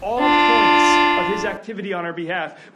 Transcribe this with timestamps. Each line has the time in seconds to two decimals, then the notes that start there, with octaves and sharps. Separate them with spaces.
0.20 D4 F4